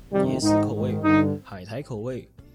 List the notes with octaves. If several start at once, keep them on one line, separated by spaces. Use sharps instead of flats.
F2 C3 D#3 G3
G#2 D#3 D#4
G#2 D#3
G2 D3 D#4